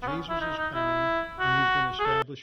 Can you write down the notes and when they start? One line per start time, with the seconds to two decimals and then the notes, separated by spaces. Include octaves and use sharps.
0.02 B3
0.07 C#4
0.29 E4
0.40 D#4
0.57 D#4
0.74 E4
1.39 F#4
1.99 G#4
2.05 A4